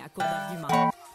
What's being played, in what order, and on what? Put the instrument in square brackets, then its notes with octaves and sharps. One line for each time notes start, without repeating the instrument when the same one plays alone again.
[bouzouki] G3 [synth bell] E5 F#6
[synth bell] E3 A#3 [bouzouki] F#4 C#5 [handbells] G5 B5